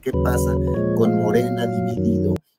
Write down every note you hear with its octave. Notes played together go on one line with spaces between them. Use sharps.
D#2 C#3 F#3 B4
B4
A#2 F3 G#3 C#5
F5
A#2 F#3
F#2 D#3 F#3